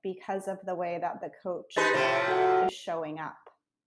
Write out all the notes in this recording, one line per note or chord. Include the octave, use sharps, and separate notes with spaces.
D#4 G4 G#4 B4 C6 A6
A2 C3 F3
F#4 A4 F#5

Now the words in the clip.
because of the way that the coach is showing up.